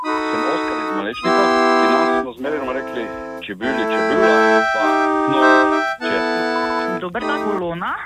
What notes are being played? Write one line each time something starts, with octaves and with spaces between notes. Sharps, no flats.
D#4 F#4 A4 B5 D#6
D#6
B3 E4 G4 C6 E6
C4 E4 A4
A3 E4 A4 G5 B5
G5 B5
E5 G5
D#4 G4
C5 E5
E5 G5
B3 E4 A4 F#5 A5
A3 D#4 G4 B5 D#6